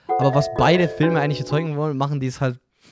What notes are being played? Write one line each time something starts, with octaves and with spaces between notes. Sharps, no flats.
F4 A4 C5 F#5
D#5
E5
F4 A4 C5 D#5
D#5
D5
D4 F#4 B4 C#5
D4 F#4